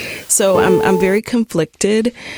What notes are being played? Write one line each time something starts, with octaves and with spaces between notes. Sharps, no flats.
A4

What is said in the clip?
So I'm I'm very conflicted.